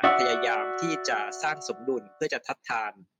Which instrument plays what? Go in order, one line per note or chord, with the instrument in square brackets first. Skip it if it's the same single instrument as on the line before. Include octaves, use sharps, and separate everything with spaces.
[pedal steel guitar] F#4 D5 E5 F#5 C#6